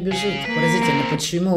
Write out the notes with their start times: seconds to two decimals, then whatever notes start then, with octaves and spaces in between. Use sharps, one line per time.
0.11 C#3 G#4
0.45 A#3 B4
0.83 C4 A#4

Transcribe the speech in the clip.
бежит. Поразительно, почему